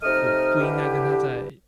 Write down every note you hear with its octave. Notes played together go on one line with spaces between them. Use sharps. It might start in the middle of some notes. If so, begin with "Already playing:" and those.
C3 A3 D#4 D#5 D#6 F6
D3 E3 E4 G4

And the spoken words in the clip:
我不应该跟他在